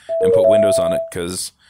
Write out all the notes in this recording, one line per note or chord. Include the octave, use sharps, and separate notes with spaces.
E5
A#4
C#5
E5